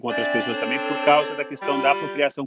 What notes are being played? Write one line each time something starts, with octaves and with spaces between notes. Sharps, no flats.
C4 D4 D5 E5 G#5
A4 C#5
G3 F4 B5